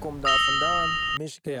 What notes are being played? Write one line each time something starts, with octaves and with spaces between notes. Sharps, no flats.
D#6 E6 A#6 F7 G7